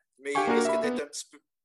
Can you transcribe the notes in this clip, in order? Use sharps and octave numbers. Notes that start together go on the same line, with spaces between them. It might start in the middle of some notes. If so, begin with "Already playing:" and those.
G4 F5 G5 G#5 C#6
A#3 D4 F#4 A#4
E5 B5
B3